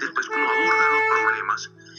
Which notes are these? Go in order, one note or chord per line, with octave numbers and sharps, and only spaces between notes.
A4
A4